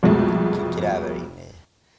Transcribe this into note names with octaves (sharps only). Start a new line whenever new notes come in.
C2 F2 B2 G#3 A3